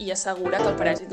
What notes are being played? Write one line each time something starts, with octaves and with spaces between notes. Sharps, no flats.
B3 G4
A2 D3 A#3 E4 G4 A4
F3 D#5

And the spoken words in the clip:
i assegura que el paràsit